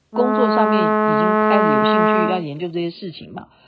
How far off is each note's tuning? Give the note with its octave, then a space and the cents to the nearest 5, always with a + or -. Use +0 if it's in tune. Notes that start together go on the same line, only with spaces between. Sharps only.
A3 -45